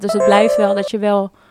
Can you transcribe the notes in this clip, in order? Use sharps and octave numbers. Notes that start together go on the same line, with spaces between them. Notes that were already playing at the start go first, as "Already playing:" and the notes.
E5
C5
D5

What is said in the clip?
Dus het blijft wel dat je wel